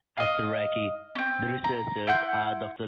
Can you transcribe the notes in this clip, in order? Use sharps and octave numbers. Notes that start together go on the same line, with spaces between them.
D#5 F5
C4 C#4
A#5
E4 F#5 C6 G6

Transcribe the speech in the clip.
Asteraceae. The researchers are Dr.